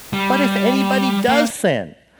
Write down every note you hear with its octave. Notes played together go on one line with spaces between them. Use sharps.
G3
A#3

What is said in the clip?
But if anybody does sin,